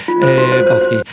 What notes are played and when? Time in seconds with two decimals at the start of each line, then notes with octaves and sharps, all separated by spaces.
0.08 F4
0.22 C5
0.38 F#4
0.52 C5
0.67 C5
0.81 C5